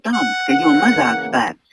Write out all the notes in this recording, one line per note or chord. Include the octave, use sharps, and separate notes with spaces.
F#5
C#3 E3 A#3 F#5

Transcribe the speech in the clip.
tādas, ka jo mazāks bērns,